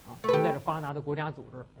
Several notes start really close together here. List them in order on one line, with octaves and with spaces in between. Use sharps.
A3 B4 G4